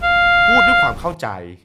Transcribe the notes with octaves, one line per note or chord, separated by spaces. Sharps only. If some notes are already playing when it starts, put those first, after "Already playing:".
F5